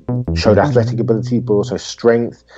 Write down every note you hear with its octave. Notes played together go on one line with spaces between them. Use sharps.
B2
E2
G2
D3
B2
A2
B2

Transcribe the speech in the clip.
showed athletic ability, but also strength.